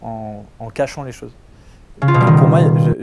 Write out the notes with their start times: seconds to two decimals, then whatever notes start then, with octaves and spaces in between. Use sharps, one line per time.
2.02 C#3
2.08 F4
2.14 B2
2.21 G3
2.27 D#3